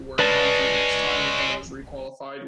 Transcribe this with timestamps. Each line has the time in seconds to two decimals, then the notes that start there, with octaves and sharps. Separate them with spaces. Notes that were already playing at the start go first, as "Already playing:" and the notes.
0.19 G#3 C#4 B4 D5 A5